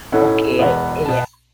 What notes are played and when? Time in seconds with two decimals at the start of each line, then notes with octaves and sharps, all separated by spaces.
0.12 B1 A2 A3 C#4 E4 F#5
0.59 E1 E2 B2 B3
1.05 B2 B3 A5